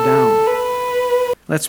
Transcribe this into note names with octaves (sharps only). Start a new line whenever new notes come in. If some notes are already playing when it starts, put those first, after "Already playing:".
Already playing: A4
B4